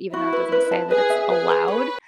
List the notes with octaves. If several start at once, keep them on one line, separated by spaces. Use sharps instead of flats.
E4 F#4
B4
B4
A5
G#4 B4
E5
G#4 B4
B4
B4 C#5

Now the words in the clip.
even though it doesn't say that it's allowed.